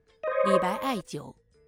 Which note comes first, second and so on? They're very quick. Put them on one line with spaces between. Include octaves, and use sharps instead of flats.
D#5 C5 C#5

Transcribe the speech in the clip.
李白爱酒，